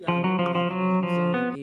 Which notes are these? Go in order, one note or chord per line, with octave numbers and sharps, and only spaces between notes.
F3
F#3
F3
F3
F#3
F3
B3